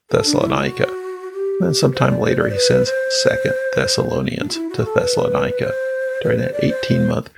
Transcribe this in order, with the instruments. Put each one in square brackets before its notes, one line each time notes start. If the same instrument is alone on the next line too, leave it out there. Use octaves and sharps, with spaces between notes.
[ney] A4
D4
E4
F#4
G4
C5
D5
C5
D5
C5
B4
C5
D4
F#4
E4
F#4
A4
B4
C5
B4
C5
D5
C5